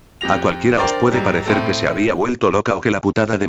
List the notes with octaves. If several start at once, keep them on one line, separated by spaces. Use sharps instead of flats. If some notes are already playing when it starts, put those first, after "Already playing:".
F2 G4 A#6 F7
D4 A#4 C5 D5 G5
G#2 F#3 G3
A2 C4 A4